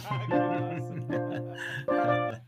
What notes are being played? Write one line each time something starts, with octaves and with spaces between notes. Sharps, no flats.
C6
D4 F4 C5 A5
D4 F4 C5
D4 F4 C5 D5
F5
D5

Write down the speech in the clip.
que massa.